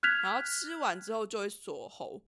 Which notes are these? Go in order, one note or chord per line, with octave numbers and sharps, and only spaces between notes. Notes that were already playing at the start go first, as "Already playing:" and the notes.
F6 F#6 G#6 B6 F7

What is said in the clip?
然后吃完之后就会锁喉。